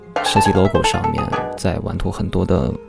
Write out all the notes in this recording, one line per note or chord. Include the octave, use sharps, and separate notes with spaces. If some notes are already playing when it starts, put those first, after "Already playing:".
D3 A3 C4 F5
G#5
A5
G#5
F5
E5
C5
A4
F4
A4
G#4
B2 B3 D4 G#4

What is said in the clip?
设计 logo 上面，在玩图很多的